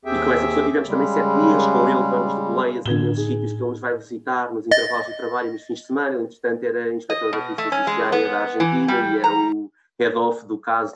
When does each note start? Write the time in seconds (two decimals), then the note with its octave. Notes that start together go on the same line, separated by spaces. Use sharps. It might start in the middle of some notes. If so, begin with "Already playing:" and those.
0.05 D#2 C4 G4 G#4 E5 G5
0.87 C#3 G3 G#3
2.86 A2 D3 G#6 G7
3.17 D#4 G#4
4.71 D#5 A6
7.10 D#5
7.33 B2
7.58 A3
7.72 C#4
7.87 G#3
8.12 B3
8.60 E3
8.88 G3
9.24 A#5